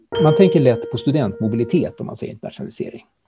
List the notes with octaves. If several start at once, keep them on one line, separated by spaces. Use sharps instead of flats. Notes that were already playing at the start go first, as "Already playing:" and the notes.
A#4 G7